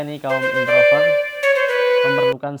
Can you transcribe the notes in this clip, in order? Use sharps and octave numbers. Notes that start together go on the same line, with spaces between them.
C5
C5
C5
D5
C#5
C5
B4